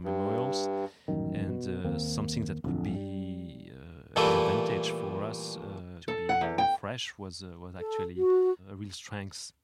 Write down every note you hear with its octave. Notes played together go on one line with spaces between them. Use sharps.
G2
D#1 A1 F#2 D#3
B2
D#2 A#3 C4
D1 F2 D3
G3
A#2 E3 G3 A3 E4 A4
A4
F#5
E2
G5
A4
F#4